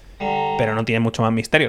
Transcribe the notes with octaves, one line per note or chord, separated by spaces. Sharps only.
D3 G3 A#5